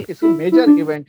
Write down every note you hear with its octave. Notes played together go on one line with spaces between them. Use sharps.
E4
E4
D4